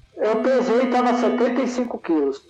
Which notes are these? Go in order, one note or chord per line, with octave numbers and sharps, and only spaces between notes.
A#3 B3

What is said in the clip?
Eu pesei e estava 75 quilos.